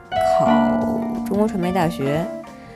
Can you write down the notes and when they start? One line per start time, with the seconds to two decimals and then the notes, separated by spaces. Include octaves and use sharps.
0.12 E5 F#5
0.46 A#3 D4 B5
1.63 D5
2.06 E4